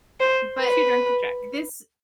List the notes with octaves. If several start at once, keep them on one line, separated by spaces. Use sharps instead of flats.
C5
B4